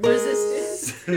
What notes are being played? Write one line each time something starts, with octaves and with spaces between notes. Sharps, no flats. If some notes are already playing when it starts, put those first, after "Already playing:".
G#3 A#4